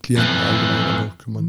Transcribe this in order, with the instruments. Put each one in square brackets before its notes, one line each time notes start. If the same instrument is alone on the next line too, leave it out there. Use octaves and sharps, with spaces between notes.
[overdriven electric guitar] F2 E3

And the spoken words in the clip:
Klienten allgemein einfach auch kümmern.